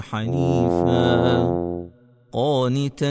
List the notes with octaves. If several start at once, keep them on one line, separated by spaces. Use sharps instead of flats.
F2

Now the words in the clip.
حنيفا قانتا